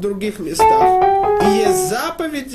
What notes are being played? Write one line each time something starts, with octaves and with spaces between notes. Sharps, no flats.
A4 A5
F#4 F#5
G4 G5
G#4 G#5
G#5
G4 G5
F#4 F#5